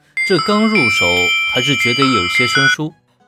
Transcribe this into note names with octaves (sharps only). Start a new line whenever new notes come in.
C7
E6
D7
G7
G7
F#7
C7
E6
C7
F#6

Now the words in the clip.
这刚入手还是觉得有一些生疏，